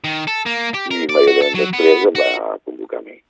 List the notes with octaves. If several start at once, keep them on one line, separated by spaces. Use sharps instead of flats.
D#3
A4
A#3
G4
A#4
D5
F#4
A4
F#3
B3
F#4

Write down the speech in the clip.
i immediatament després em va convocar a mi.